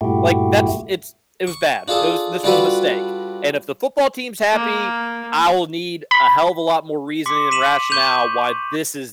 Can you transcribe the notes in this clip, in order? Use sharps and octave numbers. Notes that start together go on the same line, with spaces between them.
G2 A#2 A3 E4 F#4 G4
C#6
D4 F4 G#4 A4
G3 D4 F4 F#4 A4 B4
A#3
B5
C6 D6 B6 C#7
B6 D#7 E7 F#7
C#6 D6 G6 D#7 F7